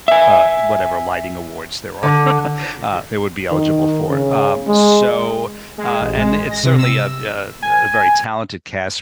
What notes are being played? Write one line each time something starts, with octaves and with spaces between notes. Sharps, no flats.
E5 G#5
D3
D#3
C#3
G#3
G#3
A1
G#3
A#6
C3
E6
G#5